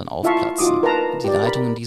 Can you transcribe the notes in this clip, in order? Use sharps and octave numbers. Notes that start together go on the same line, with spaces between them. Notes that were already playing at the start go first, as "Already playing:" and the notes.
E4 F4 E5 F5 A5 C#6
D#4 F4 F#4 D6 D#6
A#4 B4 F5 A5 A#5
G4 D5
A#4 B5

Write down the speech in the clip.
dann aufplatzen. Die Leitungen, die